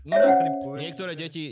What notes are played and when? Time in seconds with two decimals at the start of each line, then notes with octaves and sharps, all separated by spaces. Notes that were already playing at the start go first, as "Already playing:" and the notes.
0.12 E5
0.16 C#5
0.20 C5
0.24 C#4
0.28 F#5